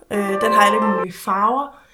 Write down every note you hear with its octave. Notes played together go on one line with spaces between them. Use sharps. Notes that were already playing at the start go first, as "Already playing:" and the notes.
G4
D5
C5
A#5
A4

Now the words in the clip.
Øh, den har alle mulige farver.